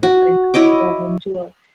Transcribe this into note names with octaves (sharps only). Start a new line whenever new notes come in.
F#4
E4 C#5 D#5 D6